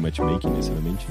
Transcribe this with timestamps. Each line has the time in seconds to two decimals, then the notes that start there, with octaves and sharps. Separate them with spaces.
0.19 D4 F#4 B4 D6
0.44 D#3 G#3 B3 C#4 F#4 C#5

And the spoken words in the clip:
matchmaking necessariamente,